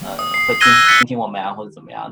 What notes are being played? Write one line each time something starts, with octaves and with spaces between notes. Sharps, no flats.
D#6
C7
E6 F#6 G#6 A#6 D#7 G7
E6 F#6 A6 B6 C#7 G7